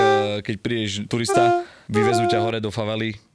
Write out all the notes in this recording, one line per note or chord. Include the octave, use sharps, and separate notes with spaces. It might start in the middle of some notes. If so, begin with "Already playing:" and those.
Already playing: G4
G4
F4
G#4
G4
F4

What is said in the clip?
keď prídeš turista, vyvezú ťa hore do favely